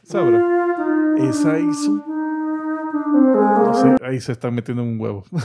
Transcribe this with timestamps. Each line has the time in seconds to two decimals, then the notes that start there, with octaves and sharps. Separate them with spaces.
0.13 F4
0.78 D#4
1.21 D4
1.64 D4
2.06 D#4
2.91 D4
3.14 C4
3.35 G#3
3.56 A#3
3.77 C4